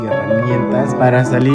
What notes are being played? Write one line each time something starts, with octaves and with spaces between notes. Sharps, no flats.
C#3 C#5
C#5
E3 G#3 B4
G#4
C#3 F#4
G#3 E4